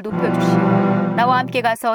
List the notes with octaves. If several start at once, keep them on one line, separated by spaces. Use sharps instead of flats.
B2 E3 F3 G3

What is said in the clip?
높여 주시오. 나와 함께 가서